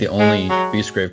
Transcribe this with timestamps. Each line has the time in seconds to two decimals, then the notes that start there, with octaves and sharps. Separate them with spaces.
0.19 G#3
0.49 F#3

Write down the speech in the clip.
the only Beastgrave